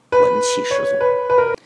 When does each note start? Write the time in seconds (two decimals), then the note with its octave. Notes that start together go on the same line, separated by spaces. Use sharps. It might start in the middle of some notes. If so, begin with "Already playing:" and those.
0.12 B4
0.71 C#5
1.01 B4
1.30 B4
1.38 A#4